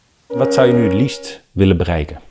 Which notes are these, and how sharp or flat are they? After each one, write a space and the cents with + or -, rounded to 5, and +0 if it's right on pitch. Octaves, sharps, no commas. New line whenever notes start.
C#4 +0 A#4 +30